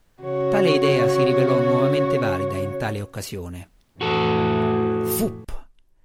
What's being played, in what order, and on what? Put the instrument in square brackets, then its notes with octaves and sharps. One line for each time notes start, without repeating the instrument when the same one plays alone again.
[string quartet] C#3 F#4 C#5
[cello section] F2 A2 E3 [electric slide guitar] F#4 A4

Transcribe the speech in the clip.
Tale idea si rivelò nuovamente valida in tale occasione. Fup!